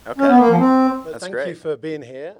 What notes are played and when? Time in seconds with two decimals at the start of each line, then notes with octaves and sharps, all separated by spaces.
0.18 C#4
0.28 B3
0.39 A#3
0.49 F3
0.59 C4